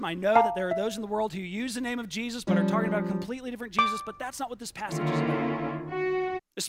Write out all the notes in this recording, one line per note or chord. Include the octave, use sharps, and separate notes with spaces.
F5 A5 A#5 D6
E5
F3 G3 C#4
D6
D3 D#3 A#3 C#4 E4 F4
F#4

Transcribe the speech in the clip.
him. I know that there are those in the world who use the name of Jesus but are talking about a completely different Jesus, but that's not what this passage is about. This